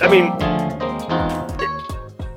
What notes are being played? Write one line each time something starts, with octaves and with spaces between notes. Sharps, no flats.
F3 G3 A#3 C4 G4 E5
D3 F3 A3 F4 G#4
G#3 A#3 C4 C5 D#5
E2 G#3 C4 D#4 F4 F#5
C#5